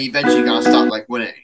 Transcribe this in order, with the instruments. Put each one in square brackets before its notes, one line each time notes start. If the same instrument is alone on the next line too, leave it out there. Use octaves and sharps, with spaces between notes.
[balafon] B3 D#4 F#4 B4
B3 D#4 F#4 B4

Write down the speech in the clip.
You eventually gotta start like winning.